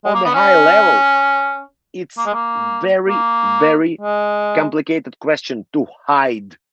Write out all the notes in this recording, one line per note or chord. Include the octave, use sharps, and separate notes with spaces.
G#3
A#3
B3
C#4
A#3
G#3
A#3
A#3
G#3